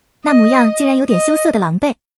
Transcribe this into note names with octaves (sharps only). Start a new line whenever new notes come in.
D#5
D#5